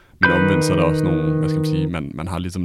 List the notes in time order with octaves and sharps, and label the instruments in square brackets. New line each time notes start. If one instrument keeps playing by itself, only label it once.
[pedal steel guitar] D#3 B4 B5 G6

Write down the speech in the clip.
men omvendt så er der også nogle, hvad skal man sige, man, man har ligesom